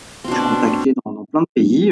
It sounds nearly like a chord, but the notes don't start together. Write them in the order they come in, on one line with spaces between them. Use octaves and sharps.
C4 B2 D4